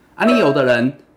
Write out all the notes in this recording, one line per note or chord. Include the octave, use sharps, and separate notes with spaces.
C#5 E5 E6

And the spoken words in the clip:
啊，你有的人